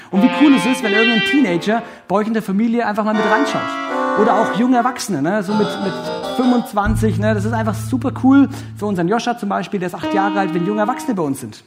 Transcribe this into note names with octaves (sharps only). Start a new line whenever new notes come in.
F3
G4
D2
A3 F4 F#5 A#5 D6
C#4 E4 E5 F5 B5 D6
C4 D4 F#4 B4
F#4 B4
C#2 F3 E4 F4 A4 D#6
F#3 G#3 C4 D4 F4
B2 D3 E3 G3 F4
D#3 F3 G#3 A#3
C4 F4 G4 D5
A#3 C4 C#4 G#4 F#5
D#2 A2
D#4